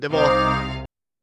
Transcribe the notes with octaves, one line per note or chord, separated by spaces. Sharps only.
C2 C3 D#4 C5 F5 D6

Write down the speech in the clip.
Det var